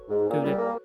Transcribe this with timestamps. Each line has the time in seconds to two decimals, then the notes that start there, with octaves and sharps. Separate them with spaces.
0.09 G#2
0.29 A#2
0.44 G3
0.57 A#3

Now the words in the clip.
对不对？